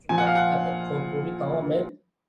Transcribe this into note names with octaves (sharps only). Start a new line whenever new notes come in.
A#2 F3 G#5
F#5
F5
F#5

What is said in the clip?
Çünkü hakikaten kontrolü tamamen